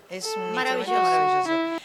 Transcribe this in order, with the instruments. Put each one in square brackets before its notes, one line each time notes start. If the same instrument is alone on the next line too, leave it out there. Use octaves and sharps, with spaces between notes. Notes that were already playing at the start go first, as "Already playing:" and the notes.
[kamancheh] A4
F#4
E4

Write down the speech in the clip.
Es un Maravilloso. instrumento maravilloso.